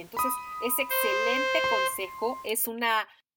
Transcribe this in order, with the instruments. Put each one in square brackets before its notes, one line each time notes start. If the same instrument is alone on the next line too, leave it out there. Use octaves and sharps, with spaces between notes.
[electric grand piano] B5 D#6
[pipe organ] C5
[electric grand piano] C6